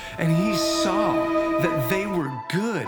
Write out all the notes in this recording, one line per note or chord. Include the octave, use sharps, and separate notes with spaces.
E4 D#5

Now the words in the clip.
and He saw that they were good.